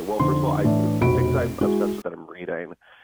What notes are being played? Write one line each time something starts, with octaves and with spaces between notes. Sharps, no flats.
F2 D3 D#4 C6
A2 E3 D4
F1 B1 C4 F#4 B5 D7
G#3 E4 F#4 G#4